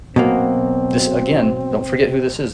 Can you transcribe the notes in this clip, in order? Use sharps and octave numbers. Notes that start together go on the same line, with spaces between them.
B2 F#3 A#3 C4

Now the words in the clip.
This, again, don't forget who this is.